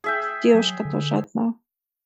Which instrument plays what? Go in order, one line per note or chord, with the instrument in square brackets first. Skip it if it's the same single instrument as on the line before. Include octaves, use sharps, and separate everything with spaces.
[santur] G#4 E5 G5
[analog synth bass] F#3
D3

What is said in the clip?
девушка тоже одна,